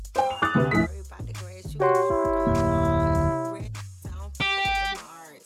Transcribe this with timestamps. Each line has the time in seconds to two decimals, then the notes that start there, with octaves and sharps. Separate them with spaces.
0.16 C5 G5
0.30 F7
0.42 D6 D#6 F#6 A6
0.55 D2 C3 B4
0.71 A#1 E3 A3 B6
1.80 F#4 G4 C#5 C6
2.11 E4
2.47 D1 F2 A#3
4.41 G4